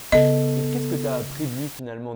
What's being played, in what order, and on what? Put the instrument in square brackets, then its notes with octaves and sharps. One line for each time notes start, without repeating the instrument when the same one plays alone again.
[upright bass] C#3 [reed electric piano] B3 A4 [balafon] D#5